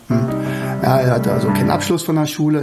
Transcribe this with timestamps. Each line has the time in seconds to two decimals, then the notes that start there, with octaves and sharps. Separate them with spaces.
0.10 C3 A3
0.28 G3 D#4
0.46 C3
0.62 C3
0.79 C3
0.97 C3
1.14 G3 A3
1.31 C3
1.48 G2
1.66 G2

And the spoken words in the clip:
Hm. Ja, er hatte also keinen Abschluss von der Schule.